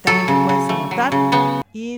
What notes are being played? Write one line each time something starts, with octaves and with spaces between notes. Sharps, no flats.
F#3 A4
C#3
C#3
A3
F#3
C#3
C#3 B3